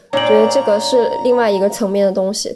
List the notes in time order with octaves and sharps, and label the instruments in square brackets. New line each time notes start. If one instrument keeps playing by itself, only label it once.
[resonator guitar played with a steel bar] A#2 D4 [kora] C#4 G5 [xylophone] C#5 F#7 [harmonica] A#5